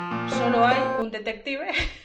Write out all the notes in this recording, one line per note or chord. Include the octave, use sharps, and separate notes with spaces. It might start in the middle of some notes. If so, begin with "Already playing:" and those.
Already playing: F3
A#2
A#2 C4
A#2
A#2 C4